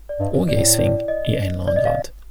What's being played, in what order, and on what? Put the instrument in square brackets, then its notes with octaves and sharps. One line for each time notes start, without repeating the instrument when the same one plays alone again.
[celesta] D5
[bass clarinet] G2 [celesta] D#5
[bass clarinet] A2 [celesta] D5
[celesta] D5
D#5
D5
D#5
F5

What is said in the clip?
òg er i sving i en eller annen grad.